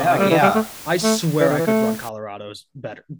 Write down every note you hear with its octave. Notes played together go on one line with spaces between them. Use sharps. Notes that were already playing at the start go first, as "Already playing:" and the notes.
G3
E3
G3
A3
A3
E3
D3
E3
A3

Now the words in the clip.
I but oh could, yeah, I swear I could run Colorado's better.